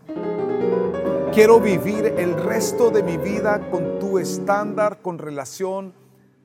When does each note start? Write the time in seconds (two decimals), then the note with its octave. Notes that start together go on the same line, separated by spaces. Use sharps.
0.09 D#4
0.16 F3 G#3
0.23 G#4
0.38 B2 G4
0.49 G#4
0.60 F#3 A#4
0.72 B4
0.83 E2
0.94 C#5
1.05 C3 D#3 G3 C#5
1.16 D5
1.27 E2 D5
1.38 C#5
1.50 B2 F#3 B4
1.61 C#5
1.71 G2 D5
1.94 D#3 G#3 C#5
2.16 A2 C5
2.31 B4
2.39 F#3
2.46 A4
2.61 G2 G#4
2.73 A4
2.83 D#3 G#3 C#5
2.94 B4
3.06 E2 B4
3.20 C5
3.28 C3 D#3 F#3
3.35 C#5
3.50 F2 C5
3.61 C#5
3.73 C#3 F#3 C#5
3.84 A#4
3.95 F#2
4.17 D3 F#3
4.40 F#2
4.62 D3 F#3